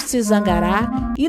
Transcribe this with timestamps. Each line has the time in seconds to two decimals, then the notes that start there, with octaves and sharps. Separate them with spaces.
0.20 G#3
0.80 A#3
0.91 C4
1.00 A#3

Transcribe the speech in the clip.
se zangará e